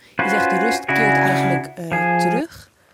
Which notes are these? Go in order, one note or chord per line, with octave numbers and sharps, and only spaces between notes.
C#4 F4 F#4 B4 C5
C#3 D4 E4 F#4 G#4
F3 G#4